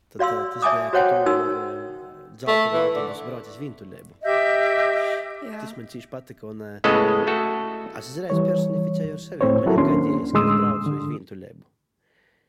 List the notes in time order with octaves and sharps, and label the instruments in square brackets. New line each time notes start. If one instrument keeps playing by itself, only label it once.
[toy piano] F#4 D5 F5 C6 E6
D5 E5 G#5 A5 D6 D#6
F#4 C5 C#5 F#5 G5 A5
D#4 F#4 A#4 E6
[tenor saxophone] A3
E3
D3
[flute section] G4 D#5 E5 G6
[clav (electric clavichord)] A2 C#3 G#3 B3 A4 D#5
A3 F#4 A4
[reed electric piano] E3 G3 C#5
A2 C4 C5 C#5
F#3 E4 F#4 A4 A#4
D#2 A#3 C#4 D4 C6
A2 D3 G#3 C6 D#6 E6
G#2 D3